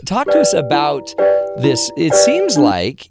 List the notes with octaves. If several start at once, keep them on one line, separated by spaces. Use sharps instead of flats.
G4 B4 D5 G5
E4
G4 B4 D5 G5
E4
G4 B4 D5 G5
D4